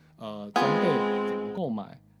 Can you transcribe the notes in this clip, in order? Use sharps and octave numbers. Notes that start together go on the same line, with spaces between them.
G#3 B3 C4 F4 G#4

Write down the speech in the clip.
呃装备怎么购买，